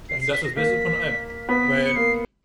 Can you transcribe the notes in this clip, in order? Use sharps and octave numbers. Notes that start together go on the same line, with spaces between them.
C7
C7
B6
A#6
A#3 B6
B3 B6
C#7
A#3 C7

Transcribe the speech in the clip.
Und das ist das Beste von allem. Weil